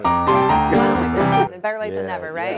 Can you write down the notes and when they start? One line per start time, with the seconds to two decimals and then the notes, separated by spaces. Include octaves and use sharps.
0.04 F2 A#5 D6
0.27 C3 G3 A5 C6
0.35 G5
0.42 A5
0.49 D2 G5 A#5
0.72 D3 G3 A#3
0.95 E2
1.16 C3 E3 G3
1.32 G5